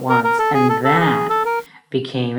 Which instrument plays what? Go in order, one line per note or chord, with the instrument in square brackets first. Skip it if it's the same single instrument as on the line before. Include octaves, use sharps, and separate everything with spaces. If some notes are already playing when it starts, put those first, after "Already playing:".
[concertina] A#4
A#4
A4
G#4
A4
A4
G#4
A4
A#4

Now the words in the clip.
once. And that became